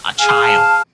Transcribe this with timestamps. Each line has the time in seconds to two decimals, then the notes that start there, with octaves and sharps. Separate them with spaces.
0.19 G#4 F5 G#5
0.43 A5